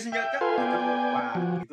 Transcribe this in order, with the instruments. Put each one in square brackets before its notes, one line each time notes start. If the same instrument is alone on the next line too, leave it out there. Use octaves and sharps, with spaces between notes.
[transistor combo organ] E5 G5
F4 A4 B4 F5 G#5 C6
B3 D5 G5 G#5
F3 F#4